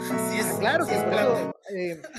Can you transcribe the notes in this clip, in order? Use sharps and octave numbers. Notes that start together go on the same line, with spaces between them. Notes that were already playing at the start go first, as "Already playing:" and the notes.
Already playing: B2 F#3 A3
B2 F#3 A3 E5
A2 E3 G#3
A2 E3 G#3 F#5
E5
C#5
D#5
C#3 F#3 A3